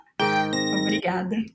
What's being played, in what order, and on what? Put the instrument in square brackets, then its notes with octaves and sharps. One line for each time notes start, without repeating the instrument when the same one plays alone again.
[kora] G#2 D#3 [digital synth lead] G5
[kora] C4 [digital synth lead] A#6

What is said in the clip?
Obrigada.